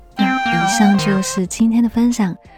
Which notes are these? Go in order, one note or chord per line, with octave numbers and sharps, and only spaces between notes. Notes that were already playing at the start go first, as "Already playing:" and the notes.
C4 G5
A#3
G3
A#3
D#3 C5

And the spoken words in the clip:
那以上就是今天的分享，